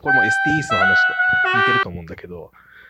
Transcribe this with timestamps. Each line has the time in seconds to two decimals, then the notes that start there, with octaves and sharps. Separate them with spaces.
0.07 G5
0.71 E5
0.82 F#5
1.19 F#5
1.46 F#4
1.56 G4